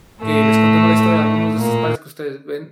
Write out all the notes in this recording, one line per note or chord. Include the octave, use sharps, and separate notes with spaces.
A2 A3
A#2 A#3